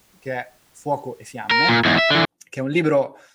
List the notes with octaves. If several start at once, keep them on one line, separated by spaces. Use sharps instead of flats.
A#4
A#2
E2 G#2
E5
D3 E3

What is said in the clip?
che è Fuoco e Fiamme, che è un libro